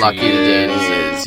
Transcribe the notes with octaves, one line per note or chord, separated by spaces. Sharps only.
D4
C#4